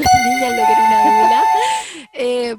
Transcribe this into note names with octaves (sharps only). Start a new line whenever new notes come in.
F#5 C7
A5